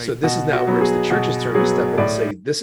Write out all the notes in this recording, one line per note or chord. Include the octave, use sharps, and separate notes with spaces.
B2 F#4
F#4
F#3 B3
G#4
B2 F#4
F#3 B3 G#4
A2 D5